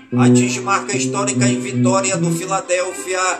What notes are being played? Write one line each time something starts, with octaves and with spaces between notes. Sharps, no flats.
B2
C3
B2
B2
E3